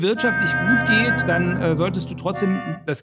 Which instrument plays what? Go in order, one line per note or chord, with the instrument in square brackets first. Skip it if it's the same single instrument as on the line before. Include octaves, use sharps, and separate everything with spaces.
[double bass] E2 C3 [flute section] D#4 F5 G6
[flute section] F#4 D5 F5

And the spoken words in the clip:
wirtschaftlich gut geht, dann äh, solltest du trotzdem das